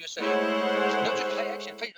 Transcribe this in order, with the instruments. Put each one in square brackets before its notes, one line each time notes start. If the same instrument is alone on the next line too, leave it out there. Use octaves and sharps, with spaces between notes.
[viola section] G#3 A3 E4 C5 C#5 F#5